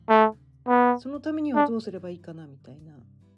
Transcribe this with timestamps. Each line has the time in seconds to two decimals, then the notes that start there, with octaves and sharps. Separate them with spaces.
0.09 A3
0.68 B3
1.55 D4